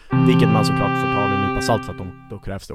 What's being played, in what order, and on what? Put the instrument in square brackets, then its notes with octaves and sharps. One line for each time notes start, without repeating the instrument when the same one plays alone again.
[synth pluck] C3 E3 [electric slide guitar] C4 A5 [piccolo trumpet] G4